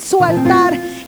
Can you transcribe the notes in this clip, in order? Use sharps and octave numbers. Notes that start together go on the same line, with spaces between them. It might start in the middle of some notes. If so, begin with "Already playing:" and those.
D#3
F3
C4
F4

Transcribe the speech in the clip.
su altar.